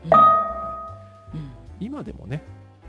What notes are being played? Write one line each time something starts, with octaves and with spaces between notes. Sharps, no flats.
E5 D#6